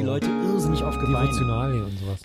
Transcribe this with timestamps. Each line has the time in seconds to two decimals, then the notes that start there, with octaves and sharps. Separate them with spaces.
0.22 C#3 A#3 D4 G#4 A#4
0.62 C2 D#6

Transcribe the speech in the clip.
die Leute irrsinnig auf Gebeine. Devotionalien und sowas.